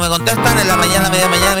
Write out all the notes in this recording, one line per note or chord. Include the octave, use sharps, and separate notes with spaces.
A#2
C3 G3 A3 A#3 D#4
G#2 E4 C#5 E6
E3 F#3
G4 A#4 C#5
F4 F#4 B4 D5